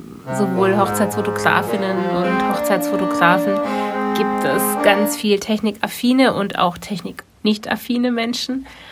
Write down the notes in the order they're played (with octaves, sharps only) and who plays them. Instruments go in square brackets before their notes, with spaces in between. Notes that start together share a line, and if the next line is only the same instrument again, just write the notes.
[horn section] C3
A#2
G#2
G#2
A#2
F3
G#3 C4
A#3 D4
A#3 D4
G#3 C4
G#3 C4
G#3 C4
A#3 D4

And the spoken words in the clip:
sowohl Hochzeitsfotografinnen und Hochzeitsfotografen gibt es ganz viel technikaffine und auch technik nicht affine Menschen.